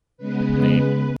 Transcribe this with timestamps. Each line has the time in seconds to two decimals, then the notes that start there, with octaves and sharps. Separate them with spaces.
0.17 C#3 G#3 B3 B4